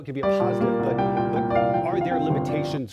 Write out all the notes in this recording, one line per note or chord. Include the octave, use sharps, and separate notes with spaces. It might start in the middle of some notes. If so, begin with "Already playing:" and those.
G3 D5
A#2
A#3
C2
G3 G5
A#2 G5
A#3 G5
D5
C2 F5
F3 G5
F2
F5
C4 G5
G1
F3 D5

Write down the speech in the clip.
it can be a positive, but, but are there limitations